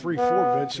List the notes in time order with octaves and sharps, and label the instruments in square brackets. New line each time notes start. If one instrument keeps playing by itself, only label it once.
[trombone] B3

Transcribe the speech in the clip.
3 4, Vince,